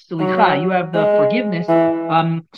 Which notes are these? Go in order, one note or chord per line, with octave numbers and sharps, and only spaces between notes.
F#3
G#3
E3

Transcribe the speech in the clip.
silicha, you have the forgiveness, um,